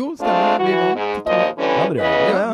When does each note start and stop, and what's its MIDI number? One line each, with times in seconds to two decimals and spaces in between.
0.20 0.55 56
0.20 0.55 57
0.20 0.55 60
0.20 0.55 62
0.20 0.55 65
0.59 0.92 52
0.59 0.92 66
0.95 1.16 44
1.25 1.47 39
1.25 1.47 46
1.25 1.47 53
1.25 1.47 75
1.58 1.86 50
1.58 1.86 52
1.58 1.86 55
1.58 1.86 61
1.58 1.86 71
1.98 2.30 49
1.98 2.30 52
1.98 2.30 59
1.98 2.30 71
1.98 2.30 75